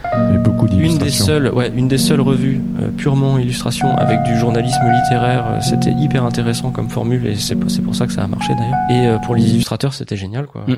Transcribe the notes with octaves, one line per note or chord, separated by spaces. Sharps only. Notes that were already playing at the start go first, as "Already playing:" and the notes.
F5
A#2 F#3 A#3 D#5
D#3 F#3 A#3
C#3 F3 A#3 F#5
F5
D#5
F5
F#5
F5
F#5
C3 F3 A#3
D#3 F#3 A#3
G#5
F#5
C3 F#3 A#3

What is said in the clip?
A beaucoup une des d'illustrations. seules, ouais, une des seules revues euh, purement illustration avec du journalisme littéraire. euh, C'était hyper intéressant comme formule et c'est pour- c'est pour ça que ça a marché d'ailleurs. Et euh, pour les illustrateurs, c'était génial quoi, Mm.